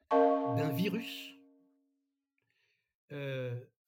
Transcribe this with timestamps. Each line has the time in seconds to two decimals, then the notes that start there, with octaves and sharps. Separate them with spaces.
0.11 C#4 A#4 D#5 F5 A5 C#6